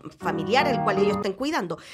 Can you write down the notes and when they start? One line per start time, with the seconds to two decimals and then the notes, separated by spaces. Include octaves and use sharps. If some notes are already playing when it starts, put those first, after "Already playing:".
0.21 G2 F#4
0.58 D#3 G3 A#3 G4
0.96 G2 G#4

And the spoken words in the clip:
familiar al cual ellos estén cuidando.